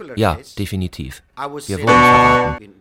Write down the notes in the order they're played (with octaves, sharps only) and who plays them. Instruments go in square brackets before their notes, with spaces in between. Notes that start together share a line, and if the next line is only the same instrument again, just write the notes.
[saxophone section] B2 [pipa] B3 D4 [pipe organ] C#6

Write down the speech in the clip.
ja, definitiv. Wir wurden verraten,